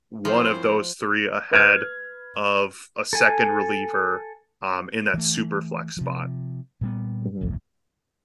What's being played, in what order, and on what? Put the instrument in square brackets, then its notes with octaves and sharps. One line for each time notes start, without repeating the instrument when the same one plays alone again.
[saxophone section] F#2 C4 [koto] F3 [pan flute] E4 [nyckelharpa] C5
[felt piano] B4 F6 G#6
[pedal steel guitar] A4 G#5
[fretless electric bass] E3 A3
C3 F3
A#2 G3 B3
F#1 B1 E2 A2